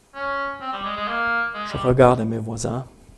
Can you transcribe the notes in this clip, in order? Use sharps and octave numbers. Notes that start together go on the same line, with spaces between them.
C#4
C4
G3
G#3
G#3
A#3
G#3
G3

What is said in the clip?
Je regarde mes voisins,